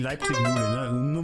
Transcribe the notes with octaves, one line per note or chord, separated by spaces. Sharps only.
G4
C5
E5
D#5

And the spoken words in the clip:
Leipzig Mule, ne? Nur